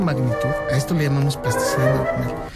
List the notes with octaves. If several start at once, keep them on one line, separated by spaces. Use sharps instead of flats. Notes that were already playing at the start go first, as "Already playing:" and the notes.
Already playing: G#2
D#3
D#3 D5
G#2
G#2
D#3
E2
E2
D#3 B4
C5
C3 C#5
D5
E2 D#5
E2 E5
D#3